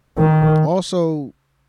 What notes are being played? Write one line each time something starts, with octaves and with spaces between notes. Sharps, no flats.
D#3